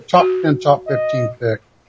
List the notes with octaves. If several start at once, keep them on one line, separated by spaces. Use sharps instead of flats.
F#4
D#5